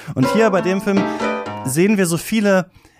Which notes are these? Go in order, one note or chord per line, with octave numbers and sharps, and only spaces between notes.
C4 C#4 B4
A3
A3 D#4 G4 G#4 E5 F5
A3 G4 B4 D5 D#5
G#2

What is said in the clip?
Und hier bei dem Film sehen wir so viele